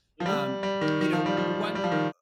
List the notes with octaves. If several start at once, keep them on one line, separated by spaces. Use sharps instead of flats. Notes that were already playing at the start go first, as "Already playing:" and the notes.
F3
G3
G3
D#3
D#3
F3
G3
F3
G3
F3
D#3